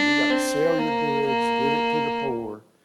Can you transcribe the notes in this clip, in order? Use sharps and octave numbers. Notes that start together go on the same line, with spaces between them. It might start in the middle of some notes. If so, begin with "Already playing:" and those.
Already playing: D4
C4
A#3
A#3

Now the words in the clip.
You got to sell your goods, give it to the poor,